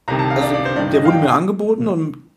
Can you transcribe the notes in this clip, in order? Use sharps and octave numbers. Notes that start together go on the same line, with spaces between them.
C2 C3 D#3 A#5
A5
F5
D5
D5
C5
G2 D#3 D5
D#5
F5
G5